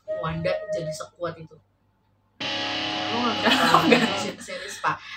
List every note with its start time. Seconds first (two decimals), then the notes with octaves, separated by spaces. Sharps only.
0.08 D#5
2.41 G#2 C#4